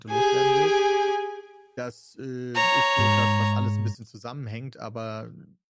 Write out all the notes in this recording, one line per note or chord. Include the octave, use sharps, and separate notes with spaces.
G4 G#4 G#5
C#5 A#5
G#2 G#3